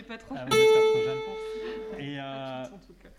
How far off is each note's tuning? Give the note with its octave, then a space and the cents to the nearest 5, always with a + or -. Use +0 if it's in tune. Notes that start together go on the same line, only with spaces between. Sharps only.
A4 -10